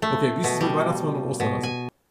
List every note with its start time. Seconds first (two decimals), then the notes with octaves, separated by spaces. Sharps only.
0.02 A3
0.44 B2
0.61 G3
1.40 B2
1.63 G#5